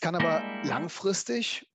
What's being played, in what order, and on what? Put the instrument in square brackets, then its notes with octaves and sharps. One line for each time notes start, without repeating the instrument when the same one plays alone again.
[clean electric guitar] G3 G#3 A#3 D4 E4 D#5